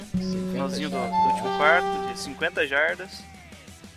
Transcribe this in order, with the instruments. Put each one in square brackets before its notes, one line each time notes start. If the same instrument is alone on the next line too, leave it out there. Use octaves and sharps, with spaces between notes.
[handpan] F#3
[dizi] F5
A5
G4